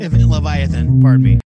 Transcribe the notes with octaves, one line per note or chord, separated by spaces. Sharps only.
A#1
E1
E2
D#2
C3
A#1